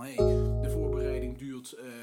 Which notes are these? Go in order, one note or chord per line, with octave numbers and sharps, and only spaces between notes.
A1 A2 F#4 G#4 D#5